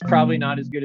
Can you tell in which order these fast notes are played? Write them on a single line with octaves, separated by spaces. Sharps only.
F3 C3 A#3